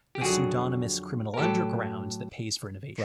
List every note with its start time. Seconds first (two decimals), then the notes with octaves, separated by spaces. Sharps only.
0.15 G4
0.21 F2 D3 F#3 F#4 G#4
1.34 A#4
1.37 A2 F#3 G4 A4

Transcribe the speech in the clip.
the pseudonymous criminal underground that pays for innovation.